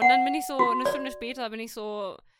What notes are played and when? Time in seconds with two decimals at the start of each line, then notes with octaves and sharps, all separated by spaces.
0.02 F#5
0.59 F#4
0.85 D5